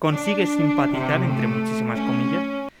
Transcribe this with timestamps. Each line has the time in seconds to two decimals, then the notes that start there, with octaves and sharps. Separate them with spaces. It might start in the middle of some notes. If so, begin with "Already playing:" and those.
0.12 D4
0.92 C3
1.27 A3
1.95 C#4